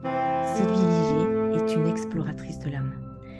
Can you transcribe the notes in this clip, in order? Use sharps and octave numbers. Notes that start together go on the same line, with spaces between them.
E3 C4
A3